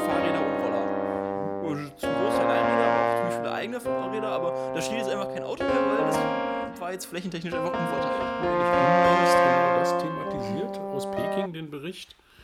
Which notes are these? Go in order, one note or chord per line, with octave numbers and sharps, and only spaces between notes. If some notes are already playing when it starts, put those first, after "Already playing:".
Already playing: G2 D#4 F4
C#4
D#4
A#2 C#4
C4
A#3
C3 C4
C#4
C#3 C4
D#3
A#3
C4
A#3
C4
A#3
F3 F4
C#4
C5
C#5
G3
D#5